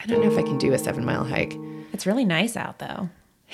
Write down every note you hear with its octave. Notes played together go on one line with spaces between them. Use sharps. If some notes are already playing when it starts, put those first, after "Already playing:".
D#3 A3 G#4 A#4